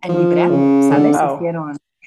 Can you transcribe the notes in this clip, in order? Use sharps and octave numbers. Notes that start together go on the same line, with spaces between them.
F3
C#3
D3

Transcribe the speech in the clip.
en Libre ¿sabes? Hicieron